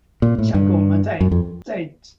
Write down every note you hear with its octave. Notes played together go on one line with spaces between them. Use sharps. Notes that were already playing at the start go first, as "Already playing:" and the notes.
A#2
A2
G2
F#2
F2